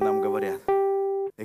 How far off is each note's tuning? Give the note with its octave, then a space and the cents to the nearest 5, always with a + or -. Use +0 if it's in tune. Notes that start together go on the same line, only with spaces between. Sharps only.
G4 -15
G4 +0